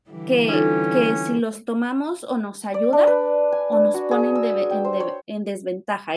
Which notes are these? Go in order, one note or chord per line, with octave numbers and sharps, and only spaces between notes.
D3 E3 G3
C#4 D#4 F4 A4
D5
D4
B4
G#5
D4
F#4
G#4
E6
G5
C5
C#5